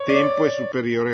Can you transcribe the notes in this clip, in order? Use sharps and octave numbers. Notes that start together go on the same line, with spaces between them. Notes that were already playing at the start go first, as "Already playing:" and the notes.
Already playing: C#5
D5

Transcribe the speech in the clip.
tempo è superiore